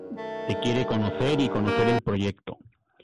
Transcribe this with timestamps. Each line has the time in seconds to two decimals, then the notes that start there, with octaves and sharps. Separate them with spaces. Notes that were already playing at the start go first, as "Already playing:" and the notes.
Already playing: F#2 D#3
0.16 A3
0.45 G2 D#3
1.05 G2 D#3
1.64 G2 D#3 A#3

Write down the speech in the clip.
te quiere conocer y conocer el proyecto,